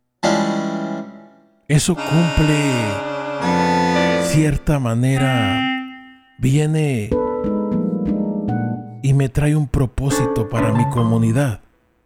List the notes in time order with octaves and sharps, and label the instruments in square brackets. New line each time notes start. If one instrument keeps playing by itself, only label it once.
[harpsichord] E3 G3 G#3 C#4 D4 F4
[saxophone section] C#3 D4 [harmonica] D#4
[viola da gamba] F2 [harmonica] B3 A5
[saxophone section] A2 D5
[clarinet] C4
[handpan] B3 D4 A4 B4
G#3 D#4
F3 G3 A#3
G#3 D4 D#4
A#2 D4 F#5
[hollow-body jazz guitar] C#4 D4 A4 C5
C#2 C#4 D4 B4 E5 C6
C#3 A5
B1 E3 C6